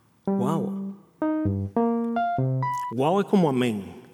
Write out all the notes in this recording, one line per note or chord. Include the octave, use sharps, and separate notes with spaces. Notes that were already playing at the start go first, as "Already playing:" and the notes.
G3
D#4
G2
A#3
F5
C3
B5